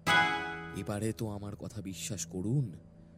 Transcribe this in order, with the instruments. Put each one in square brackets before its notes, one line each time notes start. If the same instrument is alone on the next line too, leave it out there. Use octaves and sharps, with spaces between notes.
[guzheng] E4 G#4 F#5 G#5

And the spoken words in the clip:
এবারে তো আমার কথা বিশ্বাস করুন,